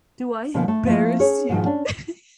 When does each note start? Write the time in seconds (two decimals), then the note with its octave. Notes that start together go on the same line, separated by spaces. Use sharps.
0.54 B2 D3 E3 F3 A#4
0.68 A3
0.86 F3 A3 A#3 E4 F4
1.19 C#4 G#4 C#5
1.49 G#2 B2 D#3 F3 G#3
1.66 C#4 D4